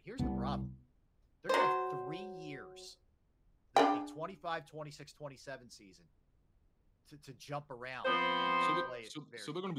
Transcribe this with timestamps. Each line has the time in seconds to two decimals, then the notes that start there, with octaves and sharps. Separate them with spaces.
0.19 C2 B3
1.49 F#3 C5
3.76 D4 G#4 G5
8.05 F3 B3 C4 C5